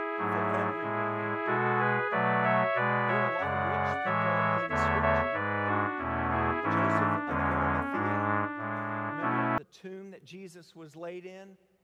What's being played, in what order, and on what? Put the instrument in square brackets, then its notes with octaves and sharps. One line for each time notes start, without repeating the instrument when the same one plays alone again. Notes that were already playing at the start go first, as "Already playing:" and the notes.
Already playing: [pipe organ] E4 G#4
G#2 F#3 A3
A2 G#3
B2 G#3 F#4 A4
G#4 B4
B2 F#3 A3 B4 D5
C#5 E5
B2 G#3 B4 D5
C#5 E5
F#2 C#3 G#3 D5 F#5
A2 E3 G#3 C#5 E5
E2 D3 A3 C#5 E5
C#5 E5
G#2 G#3 B4 D5
D4 F#4
E2 B2 A3 C#4 E4
E4 G#4
G#2 E3 A3 C#4 E4
D4
E2 D3 G#3 C#4
G#2 G#3 D4
A2 G#3
B2 A3 C#4 E4